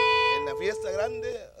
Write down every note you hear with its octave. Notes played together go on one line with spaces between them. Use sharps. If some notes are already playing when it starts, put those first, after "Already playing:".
Already playing: A4 B4